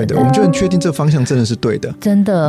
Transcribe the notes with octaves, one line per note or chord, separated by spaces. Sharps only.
C4
C#4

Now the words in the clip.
对对对，我们就很确定这方向真的是对的，真的。